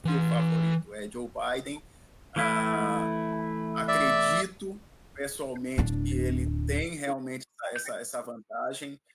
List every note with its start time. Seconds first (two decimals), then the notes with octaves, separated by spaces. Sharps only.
0.05 E3 C6
2.36 E3 A3 E4
3.88 D5 E5
5.78 D1 D4